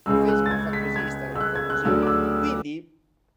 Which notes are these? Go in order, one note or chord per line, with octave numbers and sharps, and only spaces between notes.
C#2 C#3 G#3 E6
F#6
A6
G#6
B6
G#6
E6
F#6
G#6
F#6
D2 D3 F#3 E6
D6
E6